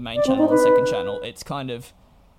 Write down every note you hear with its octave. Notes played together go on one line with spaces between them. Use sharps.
D5
C4
D#4
B4